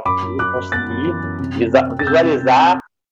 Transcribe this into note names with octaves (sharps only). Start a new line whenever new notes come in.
F#2 B5 D6
F#2
F#2 D6 F#6
F#2
B3 F#6 A6
F#2
E3
F#2
C3
C3
C4
C4
A6
C3 E6 G6
C3
C3
C3